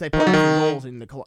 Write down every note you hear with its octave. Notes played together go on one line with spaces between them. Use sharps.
D#3
D#4
F#3
D#3